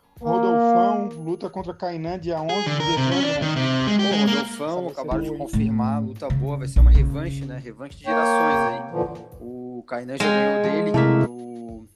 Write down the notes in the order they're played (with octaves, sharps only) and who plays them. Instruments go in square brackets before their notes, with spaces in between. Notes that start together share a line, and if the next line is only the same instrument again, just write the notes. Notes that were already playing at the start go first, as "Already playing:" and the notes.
[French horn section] A#3
[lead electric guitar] G#4
D3
A#4
C3
C#4
D4
D#3
C3
G#3
G4
G#3
A#3
[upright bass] E4
A2
C#3
A#1
C#3
[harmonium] A#3 C#5 G5
A#2 D3 E3 F3
[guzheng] G#3 [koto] F5 G5 G#5
[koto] F3
[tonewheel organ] C3 E4 [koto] A3 A#3 E5